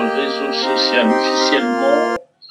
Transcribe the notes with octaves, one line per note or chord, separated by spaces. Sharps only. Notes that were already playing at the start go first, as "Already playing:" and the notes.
Already playing: A#3 G4 D#5 G5
C4 D#4 G4 F5 A#5
G5 C6
A#5 D#6
C6 F6
D#6
A#3 F4 C6 F6